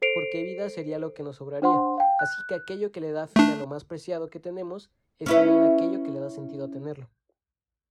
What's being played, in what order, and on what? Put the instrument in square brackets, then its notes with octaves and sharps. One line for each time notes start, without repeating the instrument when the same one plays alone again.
[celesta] A4 C5 C7 D7 F7
D4 C5 F#5 C6
F5 G5
F#6
[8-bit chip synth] A3 D4
[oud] C#4 E4 B4